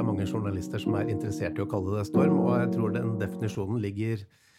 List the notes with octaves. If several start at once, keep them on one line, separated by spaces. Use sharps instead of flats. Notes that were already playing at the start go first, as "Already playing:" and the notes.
Already playing: C3 D#3 F#3
D#3 A#3 F4
A2 F#3 A#3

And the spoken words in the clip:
er mange journalister som er interessert i å kalle det storm, og jeg tror den definisjonen ligger